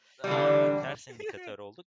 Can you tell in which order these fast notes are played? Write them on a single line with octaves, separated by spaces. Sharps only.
G3 E3 D3